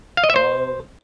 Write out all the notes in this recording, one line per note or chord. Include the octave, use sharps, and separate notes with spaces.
F5
D#5
E5
C5